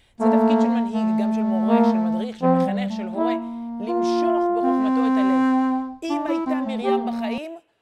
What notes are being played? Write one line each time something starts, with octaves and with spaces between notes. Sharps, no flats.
A3 A#3
A3
A#3
F3 C4
G3
A3
A#3 E4
F4
C4
D4
E4
C4
A3
A#3 G4